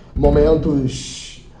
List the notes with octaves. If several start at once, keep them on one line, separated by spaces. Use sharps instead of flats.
C#4
A3
A#3
C#4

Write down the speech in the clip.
Momentos